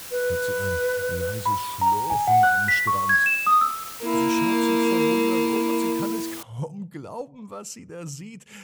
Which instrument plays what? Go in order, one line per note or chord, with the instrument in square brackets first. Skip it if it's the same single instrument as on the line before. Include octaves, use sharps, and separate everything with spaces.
[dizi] B4
[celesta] B5
A#5
G#5
F#5
F#6
B6
C#6
G#6
E7
D#6
E6
[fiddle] A#3 [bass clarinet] E4